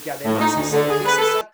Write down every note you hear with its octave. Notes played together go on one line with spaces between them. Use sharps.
A2
D#4
D2
D3
G#4
B4
A4